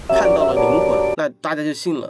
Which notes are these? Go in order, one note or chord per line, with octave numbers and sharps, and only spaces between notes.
F#3 C#4 G4 A#4 E5
D5
E5
B3 D4 A#4 C#5 D5